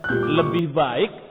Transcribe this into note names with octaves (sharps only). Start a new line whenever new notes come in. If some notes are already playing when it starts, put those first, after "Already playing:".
F#6
A#2 G3 G6
D6
C#6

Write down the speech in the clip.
Lebih baik